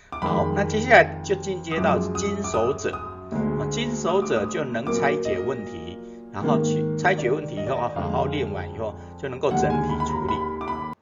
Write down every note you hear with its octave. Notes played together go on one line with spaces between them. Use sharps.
D6
F2 D#3 G#3 B5
D#6
F#2 F3 G#3 D6
D#6
D6
D#6
D#6
D2 D3 G#3
D#6
D6
D#6
A#2 F#3 A#3 D6
D#5
G#2 D#3 A#3
D5
D#5
D5
D#5
F2 D3 G#3 F5
D#2 D3 G#3 F#5
G#5
B5
B5
A#5
B5
D6
B5